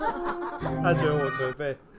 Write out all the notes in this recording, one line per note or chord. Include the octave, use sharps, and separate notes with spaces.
F4
A1 C3 D#3 C4 G5
D6 D#6 F#6 A#6